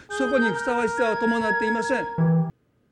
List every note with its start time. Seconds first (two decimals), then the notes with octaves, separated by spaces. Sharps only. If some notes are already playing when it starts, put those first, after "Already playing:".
0.10 G#4 G6
0.41 A#4
0.97 G#6
2.18 E3 G4